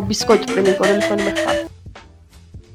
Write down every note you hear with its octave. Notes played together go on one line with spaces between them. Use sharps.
B3
C4 A4
C4 A#4
D4 D5
E4 D#5
E5
E5
D#5
D5